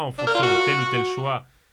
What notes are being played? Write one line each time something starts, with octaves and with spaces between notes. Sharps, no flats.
D4
A#4
F4
F#4